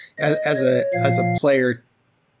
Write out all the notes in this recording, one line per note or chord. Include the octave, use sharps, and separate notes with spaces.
D#5
C#5
A#2 F3 F5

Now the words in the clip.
as, as a as a player